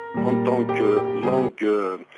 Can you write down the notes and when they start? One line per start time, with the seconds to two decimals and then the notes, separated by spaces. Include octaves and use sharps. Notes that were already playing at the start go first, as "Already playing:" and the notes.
Already playing: A#4
0.14 A#2 G3
0.69 G4
0.96 G4
1.23 C#3 G3 G#4